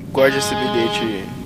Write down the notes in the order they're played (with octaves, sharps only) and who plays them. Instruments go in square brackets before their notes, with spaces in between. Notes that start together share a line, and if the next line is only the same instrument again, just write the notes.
[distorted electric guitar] G#3